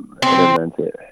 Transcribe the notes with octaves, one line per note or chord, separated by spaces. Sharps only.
C4